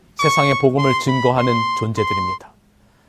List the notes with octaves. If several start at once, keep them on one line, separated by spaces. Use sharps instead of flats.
C#6
C6
B5
C6
C6